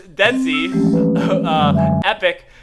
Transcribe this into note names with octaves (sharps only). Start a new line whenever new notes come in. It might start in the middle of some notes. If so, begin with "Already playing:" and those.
C4
E6
E3 F3 G#3 A3 C#4 G4
A3 B4
F#2 D3 F#3 G#3
E5 G#5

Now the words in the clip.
Deadsy, uh, Epic,